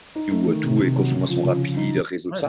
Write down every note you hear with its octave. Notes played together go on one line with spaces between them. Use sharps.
D#4
A3
D#3
C3
C3
F#3
C#3
F3
C#3
F3
D#4